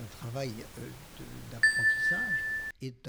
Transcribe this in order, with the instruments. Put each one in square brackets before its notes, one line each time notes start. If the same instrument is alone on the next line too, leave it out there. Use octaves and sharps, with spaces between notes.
[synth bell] A6